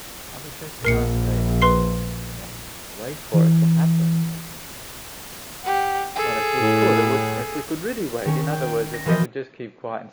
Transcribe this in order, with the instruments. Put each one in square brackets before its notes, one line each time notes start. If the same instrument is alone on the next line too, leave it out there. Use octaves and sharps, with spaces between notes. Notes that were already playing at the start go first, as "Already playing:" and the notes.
[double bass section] A#1 [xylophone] A#4 C7 C#7
[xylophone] B4 C6 C7
[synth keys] E3
[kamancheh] G4 F#5
G#4 A4
[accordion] A2
[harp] D#3 C#4
G5
A#6
E3 F3 A#4 C5 D#5